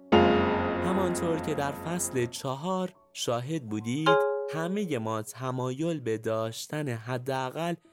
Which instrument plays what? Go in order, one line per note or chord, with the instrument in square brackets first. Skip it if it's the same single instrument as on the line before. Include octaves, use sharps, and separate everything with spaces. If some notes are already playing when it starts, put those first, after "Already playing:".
[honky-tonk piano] F#1 F2 G#3 F4 G#4 F7
[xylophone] G#4 C#5 G#5 C6 F6